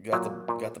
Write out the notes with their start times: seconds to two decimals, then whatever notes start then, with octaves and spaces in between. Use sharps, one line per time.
0.12 A#2 F#3 A#3
0.48 A#2